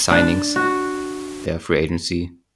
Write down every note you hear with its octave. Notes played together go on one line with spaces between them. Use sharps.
D4
F#4